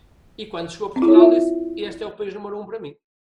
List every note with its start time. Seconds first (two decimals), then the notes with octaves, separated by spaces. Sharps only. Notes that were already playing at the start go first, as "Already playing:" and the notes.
0.96 C4
1.02 E4
1.08 C#5
1.14 F4
1.20 E5